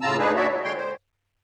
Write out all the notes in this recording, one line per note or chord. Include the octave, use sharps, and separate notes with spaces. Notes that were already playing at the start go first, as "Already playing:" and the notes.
A2 C#3 F4 A5 A#5 E6
D4 D#4 G#4 B4
F#4 C#5 D5 E5
A#2 F#3
D3 G#3 C#5 G5 C6
C5